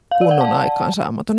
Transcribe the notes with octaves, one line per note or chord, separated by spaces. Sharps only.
F5
D5
F#5
A5